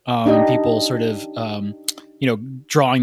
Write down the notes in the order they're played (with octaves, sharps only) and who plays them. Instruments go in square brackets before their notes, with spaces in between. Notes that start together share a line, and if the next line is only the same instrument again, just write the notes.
[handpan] D4 D#4 G4 D#5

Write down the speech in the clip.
um, and people sort of, um, you know, drawing